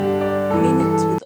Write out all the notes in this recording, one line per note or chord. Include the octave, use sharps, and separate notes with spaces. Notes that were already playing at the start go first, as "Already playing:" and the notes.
Already playing: G2 D3 D4 G4
D5
G2 E3 A4
A4